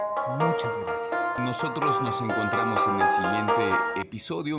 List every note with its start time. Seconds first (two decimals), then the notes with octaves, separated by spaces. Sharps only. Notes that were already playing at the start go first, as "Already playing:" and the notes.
Already playing: G#3
0.17 C#4
0.40 A#3
0.64 A#3
0.87 A#3
1.12 F4
1.35 F4
1.59 A#3
1.82 G3
2.06 G3
2.29 F4
2.53 G3
2.76 G3
3.00 G#4
3.24 F4
3.48 A#3
3.71 A#3